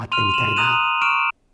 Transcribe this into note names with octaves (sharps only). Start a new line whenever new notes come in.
C6 F6 D#7 F7
E7 F#7
A#5 D#6 F#6 D#7 F7
C#6 F6 D7 E7